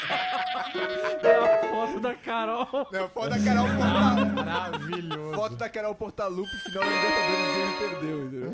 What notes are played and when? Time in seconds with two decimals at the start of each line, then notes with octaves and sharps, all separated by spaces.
0.10 F5 F#5
0.74 F#4 D#5
1.23 A#4 C#5 D#5 E5
1.41 G#4 A4 E5
1.63 A4 C#5
3.28 F#2 C3 G#3 C#4
6.45 G6
6.82 D4 F#4 A#4 C#5 D#5 D#6 C7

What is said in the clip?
e a foto da Carol. Não, foto da Carol Porta... Maravilhoso. Foto da Carol Portalupe, final da Libertadores, Grêmio perdeu, entendeu?